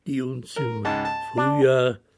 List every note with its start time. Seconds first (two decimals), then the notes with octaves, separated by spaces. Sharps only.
0.56 A#4
0.85 C#2 G#2 A5
1.05 A5
1.38 D4